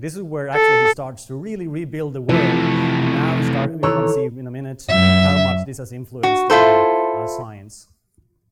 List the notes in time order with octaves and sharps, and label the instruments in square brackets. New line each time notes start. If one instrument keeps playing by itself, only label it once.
[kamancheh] A4
[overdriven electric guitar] C3 A3 [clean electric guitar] E3 [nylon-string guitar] F3
[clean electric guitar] D#3 E3 [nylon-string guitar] A4 C#5
[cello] F#2 E5
[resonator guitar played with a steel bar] F#4
E4 F4 A4 C5